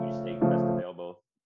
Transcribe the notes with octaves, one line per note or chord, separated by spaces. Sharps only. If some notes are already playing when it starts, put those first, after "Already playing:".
Already playing: C#3 F3 A3
C#3 F3 A3